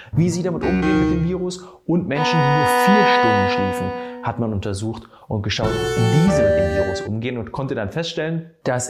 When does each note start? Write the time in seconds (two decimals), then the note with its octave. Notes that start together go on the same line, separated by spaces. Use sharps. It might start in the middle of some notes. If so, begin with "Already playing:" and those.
0.13 G#2 B2 A#3
0.30 D#3 F#3 A#3
0.62 C#2 F#2
0.82 D#3
0.94 D2 C3
2.15 B3 A#5
5.63 B1 G#2 E3 F4 F#4 A4
5.97 F3 G5
6.27 D#2 G4 D5